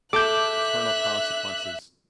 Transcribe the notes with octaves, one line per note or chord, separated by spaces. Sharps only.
A4 E5 D6 F#6 G6